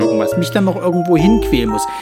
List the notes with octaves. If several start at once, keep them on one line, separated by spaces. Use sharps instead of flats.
E4 G#4 A#4 C#5 D5
A#2 F6
F5
G#1 E4 G4 A5
G5 A#5 E6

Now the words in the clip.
irgendwas, mich dann noch irgendwo hinquälen muss,